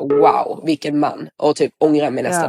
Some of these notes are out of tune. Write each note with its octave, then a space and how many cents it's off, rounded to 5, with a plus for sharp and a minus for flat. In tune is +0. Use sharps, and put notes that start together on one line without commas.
A4 -40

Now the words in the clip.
wow, vilken man. Och typ ångra mig nästa Ja.